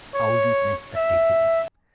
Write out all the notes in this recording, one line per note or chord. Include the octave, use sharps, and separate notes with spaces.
C#5
E5